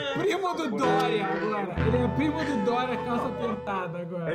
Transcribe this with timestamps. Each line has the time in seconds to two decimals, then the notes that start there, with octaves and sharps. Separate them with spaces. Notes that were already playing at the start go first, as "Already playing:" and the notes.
0.83 E3 G#3
1.77 E2 C3 A4 B4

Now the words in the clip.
primo do Dória agora. Ele é primo do Dória, calça apertada agora.